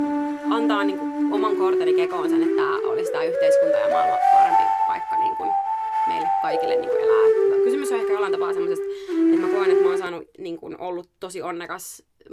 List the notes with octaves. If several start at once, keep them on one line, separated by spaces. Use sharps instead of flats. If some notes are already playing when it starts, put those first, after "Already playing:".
Already playing: D4
G4
F#4
F#4
F#4
E4
G4
A4
C#5
B4
C#5
D5
F#5
G5
A5
A5
A5
A5
G5
A5
A5
G5
B4
A4
G4
F#4
E4
F#4
G4